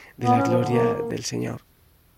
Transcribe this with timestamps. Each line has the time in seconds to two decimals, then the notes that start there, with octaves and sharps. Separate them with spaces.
0.23 B3
0.35 C#4
0.46 F3
0.58 D3
0.69 A#3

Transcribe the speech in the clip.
de la gloria del Señor.